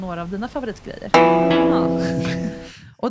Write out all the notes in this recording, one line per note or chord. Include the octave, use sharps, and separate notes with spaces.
E3 F3 B3 E4
F2 E4 G#5